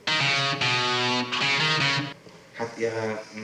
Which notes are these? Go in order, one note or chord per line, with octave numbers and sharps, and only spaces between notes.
D#3
C#3
B2
C#3
D#3
C#3